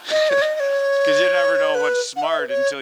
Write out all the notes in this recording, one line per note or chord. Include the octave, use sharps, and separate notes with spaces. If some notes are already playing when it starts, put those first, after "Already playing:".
D#5
C#5
D#5
D#5
C#5
B4
F#5
E5
B4
C#5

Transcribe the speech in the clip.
because you never know what's smart until